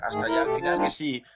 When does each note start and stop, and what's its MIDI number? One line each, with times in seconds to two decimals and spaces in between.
0.11 0.21 44
0.11 0.21 51
0.11 0.21 57
0.11 0.21 68
0.27 0.42 64
0.27 0.42 70
0.44 0.56 47
0.44 0.56 57
0.44 0.56 67
0.44 0.56 69
0.61 0.75 53
0.61 0.75 65
0.61 0.75 81
0.75 0.86 55
0.75 0.86 58
0.75 0.86 60
0.75 0.86 62
0.75 0.86 63
0.75 0.86 65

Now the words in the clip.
Hasta ya al final que sí.